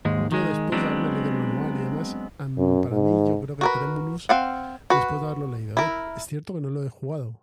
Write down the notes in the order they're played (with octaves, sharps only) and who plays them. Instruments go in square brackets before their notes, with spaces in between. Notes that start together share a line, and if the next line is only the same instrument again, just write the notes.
[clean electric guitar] D#2 G#2 G#3
D#3 G#3
F#3 G#3 B3 C4 D4
[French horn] F#2
G#2
[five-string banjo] F#4 A#4 B4
C4 F5 F#5
F#4 B4
E4 A#4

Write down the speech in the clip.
yo después de haberme leído el manual y demás, para mí yo creo que Tremulus, después de haberlo leído, ¿eh? es cierto que no lo he jugado.